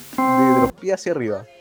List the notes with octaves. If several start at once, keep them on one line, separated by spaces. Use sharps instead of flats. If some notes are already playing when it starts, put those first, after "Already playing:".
C4